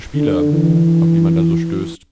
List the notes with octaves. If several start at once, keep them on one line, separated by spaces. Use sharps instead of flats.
D3
E3